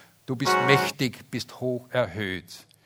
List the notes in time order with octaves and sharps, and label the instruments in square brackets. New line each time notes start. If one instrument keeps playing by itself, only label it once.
[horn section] G#2 F#3 C#4 F#4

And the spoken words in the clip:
du bist mächtig, bist hoch erhöht.